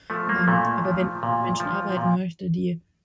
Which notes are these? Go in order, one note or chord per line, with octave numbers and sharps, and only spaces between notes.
F3 A3
A#3
A#2 A3
F3
A#2
F3
A#2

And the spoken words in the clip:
Mhm. Ähm, aber wenn ich mit Menschen arbeiten möchte, die